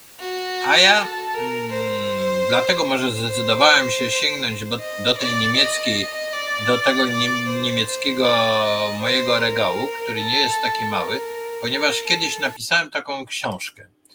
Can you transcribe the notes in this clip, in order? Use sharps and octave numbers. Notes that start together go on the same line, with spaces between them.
F#4
A4
A#4
C5
C5
D#5
D5
D#5
D#5
D5
D5
C5
C5
D5
D#5
C5
A#4
A4
A#4
A#4
A4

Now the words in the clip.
a ja mm, dlatego może zdecydowałem się sięgnąć do tej niemieckiej do tego niemieckiego mojego regału, który nie jest taki mały, ponieważ kiedyś napisałem taką książkę.